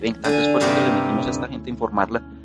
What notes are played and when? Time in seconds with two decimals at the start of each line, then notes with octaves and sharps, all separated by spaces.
0.24 D3 G#5
0.60 G2 C3 A#3 C4 D#4 G4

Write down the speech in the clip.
ven, tanto esfuerzo que le metimos a esta gente a informarla